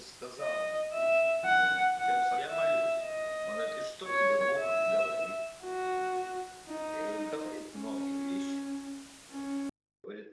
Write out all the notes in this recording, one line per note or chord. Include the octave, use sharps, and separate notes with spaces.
D#5
E5
F#5
F#5
E5
D#5
C#5
E5
F#4
D#4
C#4
C#4